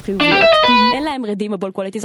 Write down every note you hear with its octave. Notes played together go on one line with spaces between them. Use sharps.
D4
G4
E5
D#5
B4